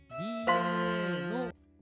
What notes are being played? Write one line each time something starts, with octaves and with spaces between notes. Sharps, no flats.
E5
F3 C5 F5 C6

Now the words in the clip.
DNA の